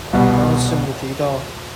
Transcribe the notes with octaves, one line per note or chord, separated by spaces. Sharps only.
C2 B2 G3 B3